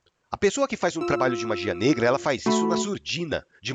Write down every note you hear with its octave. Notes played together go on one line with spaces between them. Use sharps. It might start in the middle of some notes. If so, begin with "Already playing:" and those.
F4 E6
A3 F#4 B5